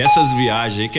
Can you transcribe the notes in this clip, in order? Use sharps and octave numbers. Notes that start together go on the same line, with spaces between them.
G#5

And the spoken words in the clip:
essas viagens aí que